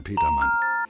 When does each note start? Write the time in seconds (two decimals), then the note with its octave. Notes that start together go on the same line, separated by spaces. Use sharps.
0.17 A#5
0.42 F6
0.62 A6